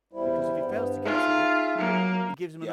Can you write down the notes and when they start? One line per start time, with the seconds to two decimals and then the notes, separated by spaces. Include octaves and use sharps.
0.13 E2 G3 E4 C5
0.63 G2 B3
1.05 D#4 F4 G#4 E5
1.78 F#3 A#3